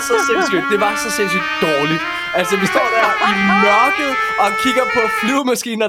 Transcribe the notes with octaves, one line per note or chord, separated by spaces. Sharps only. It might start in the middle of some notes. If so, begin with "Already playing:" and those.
Already playing: C#4
D4
D#4
E4
F4
A4
G#4
G4
F#4
A4
G#4
G4
G4
G#4
A4
A#4
A4
G#4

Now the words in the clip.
så sindssygt. Det var så sindssygt dårligt. Altså, vi står der i mørket og kigger på flyvemaskiner,